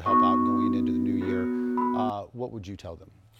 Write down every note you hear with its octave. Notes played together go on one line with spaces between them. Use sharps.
B3 D#4 F#4 B4 D#5 C#6
B3 F#4 A#4 C#5
B5